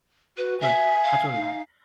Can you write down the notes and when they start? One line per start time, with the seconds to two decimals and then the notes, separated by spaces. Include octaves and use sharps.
0.37 F#4 B4
0.61 E5 G#5
1.03 F5
1.35 D#4